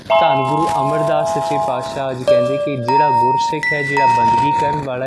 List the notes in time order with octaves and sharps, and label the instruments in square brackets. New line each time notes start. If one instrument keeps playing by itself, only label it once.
[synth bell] E5 G#5 A#5 C6
[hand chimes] D5
A#5
B6
A#5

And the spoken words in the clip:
ਧੰਨ ਗੁਰੂ ਅਮਰਦਾਸ ਸੱਚੇ ਪਾਤਸ਼ਾਹ ਜੀ ਕਹਿੰਦੇ ਕਿ ਜਿਹੜਾ ਗੁਰਸਿੱਖ ਹੈ, ਜਿਹੜਾ ਬੰਦਗੀ ਕਰਨ ਵਾਲਾ